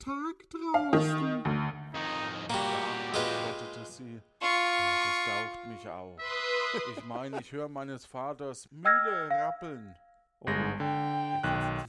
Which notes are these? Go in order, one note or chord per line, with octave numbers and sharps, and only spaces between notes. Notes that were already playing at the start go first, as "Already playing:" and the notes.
F5
D#3
D2
F2 D#3 D#4
A#2 G3 A#3 F#4 G4
G#3 F4 B4
F4 C#6
B4 E5 C6 D#6
D#5 G5 E6 F6 G#6 A#6
F5
G1 G#3 A#6
D3 G5
B1 D#3 F#6